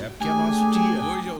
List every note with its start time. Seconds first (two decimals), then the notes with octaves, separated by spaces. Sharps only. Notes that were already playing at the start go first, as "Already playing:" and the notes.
0.21 A3 D4 G4 G#4 G#5